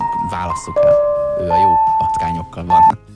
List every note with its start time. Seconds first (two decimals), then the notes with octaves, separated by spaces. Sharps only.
0.01 A#5
0.50 C6
0.76 D5
1.51 A5
2.70 A5